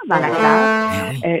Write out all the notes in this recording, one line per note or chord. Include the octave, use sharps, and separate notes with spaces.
F3
C3
A#2
E3
A3